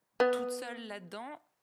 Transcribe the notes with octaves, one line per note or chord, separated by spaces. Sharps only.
B3